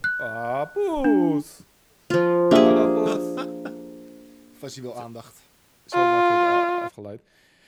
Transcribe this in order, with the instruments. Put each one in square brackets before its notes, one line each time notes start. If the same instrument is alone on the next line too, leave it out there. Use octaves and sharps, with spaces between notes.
[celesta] F#6
D4
[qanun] F3 F4
[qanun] A#3 G#4 [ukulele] D4 G4 E5
[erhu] F4